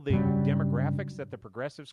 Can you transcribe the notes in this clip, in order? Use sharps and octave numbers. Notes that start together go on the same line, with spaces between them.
G2 C#3 F#3 G3